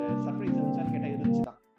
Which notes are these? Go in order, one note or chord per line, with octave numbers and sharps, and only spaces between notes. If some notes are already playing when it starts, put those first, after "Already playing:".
Already playing: D4
C3 G3 A#3
D3 G3 A#3 C4
A#2 F3 A#3
D3 G3 A#3